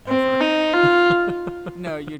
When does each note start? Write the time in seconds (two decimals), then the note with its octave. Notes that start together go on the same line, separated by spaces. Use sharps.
0.08 C4
0.40 D#4
0.73 F4